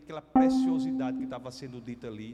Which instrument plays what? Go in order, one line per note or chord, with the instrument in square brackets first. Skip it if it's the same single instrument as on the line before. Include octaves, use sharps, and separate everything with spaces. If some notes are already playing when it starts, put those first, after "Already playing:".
[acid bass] C4